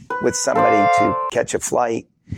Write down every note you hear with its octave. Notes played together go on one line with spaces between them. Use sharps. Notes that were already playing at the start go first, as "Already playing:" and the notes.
B4
A4 C5 D5 F5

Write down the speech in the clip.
with somebody to catch a flight.